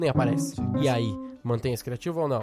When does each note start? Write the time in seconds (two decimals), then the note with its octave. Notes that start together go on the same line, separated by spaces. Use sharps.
0.15 D3 E3 C4 C#4
0.58 G2 B2
0.74 C4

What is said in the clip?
nem aparece. Sim. E aí, mantém esse criativo ou não?